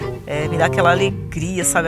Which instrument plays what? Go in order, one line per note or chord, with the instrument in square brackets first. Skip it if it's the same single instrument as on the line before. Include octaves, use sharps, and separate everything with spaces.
[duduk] B2
C3
D3
C3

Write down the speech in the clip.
é, me dá aquela alegria, sabe?